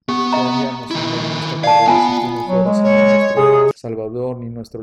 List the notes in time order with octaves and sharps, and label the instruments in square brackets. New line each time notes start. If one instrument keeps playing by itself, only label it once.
[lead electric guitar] B3 [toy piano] G4
[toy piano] D#5 A#5
[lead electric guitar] D#3 E4
[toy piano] D5 A5 [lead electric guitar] F5
[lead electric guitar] B3 [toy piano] F4 G#5
[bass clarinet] F#3
G#3
[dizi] C#5
[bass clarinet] C3 [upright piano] G#4 [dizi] D#6